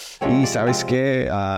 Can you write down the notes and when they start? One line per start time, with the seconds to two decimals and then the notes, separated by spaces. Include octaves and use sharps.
0.21 C3 F3 G#3 C4 C#5
0.44 D5
0.67 C3 F3 G#3 C4